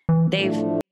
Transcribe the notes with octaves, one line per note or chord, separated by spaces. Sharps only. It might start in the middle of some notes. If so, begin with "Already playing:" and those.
E3
A2 F3 A3 D4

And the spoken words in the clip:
They've